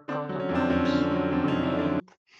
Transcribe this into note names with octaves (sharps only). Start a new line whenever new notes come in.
D3 C4 D4
F#3
C#4
F2
C4 D4
F2 C#4
C#4
D3
C4 D4
F#3
C#4
F2 C4 D4
C#4 D#4
F2
D4 E4
D3 D4 E4